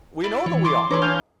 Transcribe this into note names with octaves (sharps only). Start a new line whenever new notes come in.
E4 D5
E3 C#5
C6 D6
D4 G#4 A4 B4 C#5 A#5
F5 G#5 F6 G6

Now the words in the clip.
We know the we all.